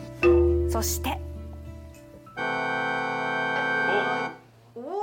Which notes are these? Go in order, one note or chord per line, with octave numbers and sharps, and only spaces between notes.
D#2 F4 B4
C3 E3 A3 F#5 G5 G6